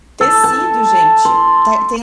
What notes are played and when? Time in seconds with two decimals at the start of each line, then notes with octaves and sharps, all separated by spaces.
0.21 A4
0.44 A5
1.25 C6